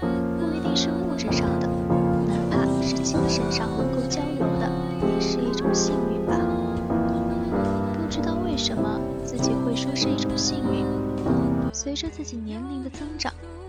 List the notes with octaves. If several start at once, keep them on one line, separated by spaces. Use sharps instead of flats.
F3 A#3 C#4
F3 A#3 C#4
F2 C#3 F3 A#3 F4
F2 C#3 F3 A#3 F4
E2 C3 G3 C4
E2 C3 G3 C4
C#3 F3 C4
C#3 F3 C4
F3 G#3 C4 G4
F3 G#3 C4 G4
F2 E3 A#3 F4
F2 E3 A#3 F4
G2 G3 A#3
G2 G3 A#3
C3 G3 C4 E4 G4
C3 G3 C4 E4 G4
G#2 G3 C4
G#2 G3 C4
E2 C3 G3 A#3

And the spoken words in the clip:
不一定是物质上的，哪怕是精神上能够交流的，也是一种幸运吧。不知道为什么自己会说是一种幸运，随着自己年龄的增长。